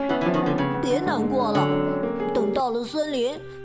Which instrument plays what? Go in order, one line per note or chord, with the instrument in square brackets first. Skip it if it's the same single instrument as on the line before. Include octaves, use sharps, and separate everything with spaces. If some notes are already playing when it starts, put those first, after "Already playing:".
Already playing: [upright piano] C#4
[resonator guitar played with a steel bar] E3 [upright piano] B3
[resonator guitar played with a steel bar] E3
[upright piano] F3
[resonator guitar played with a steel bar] D#3
[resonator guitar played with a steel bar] D3 [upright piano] B3
[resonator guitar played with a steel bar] C#3 [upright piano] B3
[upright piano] B3
D3
G#2
G#3
C#4
[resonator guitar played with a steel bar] D3 [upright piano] F#3
[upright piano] F#3
C#4
A#3
G#4
G3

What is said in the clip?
：“别难过了，等到了森林，